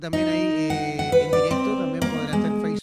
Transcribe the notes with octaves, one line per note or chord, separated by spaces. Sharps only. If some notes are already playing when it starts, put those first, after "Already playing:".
D#4
F#5
F#5
B4
D5
C4
A#3
G#3